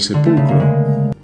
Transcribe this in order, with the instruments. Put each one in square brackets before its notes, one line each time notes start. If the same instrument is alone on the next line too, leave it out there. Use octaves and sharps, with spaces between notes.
[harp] D3
A3
C#3
A#3
G#3